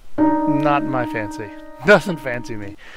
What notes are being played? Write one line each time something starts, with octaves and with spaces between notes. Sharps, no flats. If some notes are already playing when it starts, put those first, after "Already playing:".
D4 D#4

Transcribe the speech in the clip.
not my fancy. Doesn't fancy me.